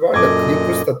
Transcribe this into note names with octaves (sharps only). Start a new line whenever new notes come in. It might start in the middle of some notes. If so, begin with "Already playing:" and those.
F#2 A#2 A4 D#5 D6 G#6